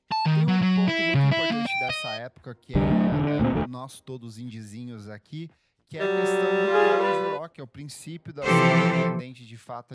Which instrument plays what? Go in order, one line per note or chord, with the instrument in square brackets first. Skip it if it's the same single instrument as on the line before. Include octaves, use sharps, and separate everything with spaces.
[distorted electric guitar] A5
D#3
F#3
F#3
E4
C#3
E4
A#3
G5
D#5
[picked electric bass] F1 C2 D3 G3
D1 F#3 A3 D4
E1 D3
D3
D2 A#2 B3 C4
E1 D2 A3
[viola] F#3 [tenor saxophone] G3
[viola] F4 G#4
B4
[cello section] C3 E3 F3 G4 A4 C5